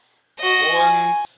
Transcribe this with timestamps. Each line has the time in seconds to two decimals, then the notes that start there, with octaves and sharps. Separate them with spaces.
0.39 F#4 D#5
0.75 G#5